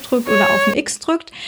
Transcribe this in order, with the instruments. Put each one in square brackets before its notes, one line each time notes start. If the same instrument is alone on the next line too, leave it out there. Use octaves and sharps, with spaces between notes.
[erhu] C#5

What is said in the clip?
drückt oder auf dem X drückt.